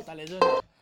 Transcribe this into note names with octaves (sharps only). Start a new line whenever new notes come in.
C5